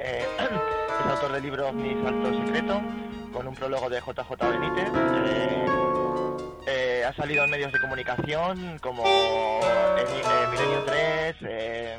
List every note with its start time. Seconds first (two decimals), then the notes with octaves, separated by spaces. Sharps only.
0.20 D#3 D#4 C5
0.54 A4
0.71 D#5
0.88 D4 E4
1.68 G#3 A#3
4.42 B2 D3 F3 F4 C#5
4.94 C3 E4 A#4
5.67 C#5
7.34 D#7
7.74 G6
9.05 G4 G5
9.62 F#3 D4 E4 G5
10.06 D3 F4 B4
10.23 B2 A4 E5
10.56 C#3 A#3 D#4 D5
10.88 E4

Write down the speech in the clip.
Eh, es autor del libro OVNI Salto Secreto, con un prólogo de JJ Benítez. Eh, eh, ha salido en medios de comunicación como eh, Milenio 3,